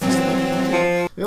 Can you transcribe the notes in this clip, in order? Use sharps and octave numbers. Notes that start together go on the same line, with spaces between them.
E3 F#3 C4
F3